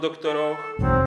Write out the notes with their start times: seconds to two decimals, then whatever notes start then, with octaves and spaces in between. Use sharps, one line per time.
0.25 A4
0.79 E1 B1 F#2 F#3 C4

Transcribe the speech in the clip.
doktoroch,